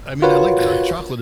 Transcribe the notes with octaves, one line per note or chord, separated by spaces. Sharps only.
F4 F#4 A#4 B4 C#5 F#5